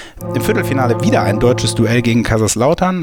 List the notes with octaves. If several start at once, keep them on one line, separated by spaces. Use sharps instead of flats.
A2 F3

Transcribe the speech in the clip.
Im Viertelfinale wieder ein deutsches Duell gegen Kaiserslautern.